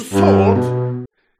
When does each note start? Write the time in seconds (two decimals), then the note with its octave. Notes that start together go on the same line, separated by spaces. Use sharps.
0.14 G2
0.55 B2